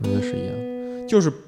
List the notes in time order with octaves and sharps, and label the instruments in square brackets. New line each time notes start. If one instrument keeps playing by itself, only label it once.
[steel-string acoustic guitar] B3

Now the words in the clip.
我觉得是一样的。就是